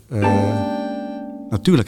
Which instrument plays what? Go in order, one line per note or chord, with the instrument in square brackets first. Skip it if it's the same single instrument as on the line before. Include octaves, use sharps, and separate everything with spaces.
[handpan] G#3 A#3 [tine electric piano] C#4 [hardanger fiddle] D4 G5 [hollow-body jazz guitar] G4 A5